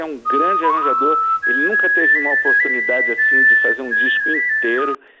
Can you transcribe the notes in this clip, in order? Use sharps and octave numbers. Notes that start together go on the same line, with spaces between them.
D#6
B5
C#6
D#6
E6
G#6
G#6
A6
B6
A6
G#6
B6
A6
G#6
A6
G#6
B6
A6
G#6
D#6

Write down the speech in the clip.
é um grande arranjador. Ele nunca teve uma oportunidade assim de fazer um disco inteiro.